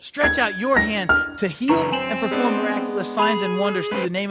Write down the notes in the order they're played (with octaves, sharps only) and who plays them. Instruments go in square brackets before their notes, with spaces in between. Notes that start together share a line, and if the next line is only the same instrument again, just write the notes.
[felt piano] G#6
A#6
F6
[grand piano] F#2 [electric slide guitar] C#3 E3 D4 [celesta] B4 A#5 C#6
[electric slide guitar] C4 C5 [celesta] G#5 E7 F#7
[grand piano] G#3 B3 D4
[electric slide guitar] G#4 [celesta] B5 F7
[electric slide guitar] G#3 C#4 C5 [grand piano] B4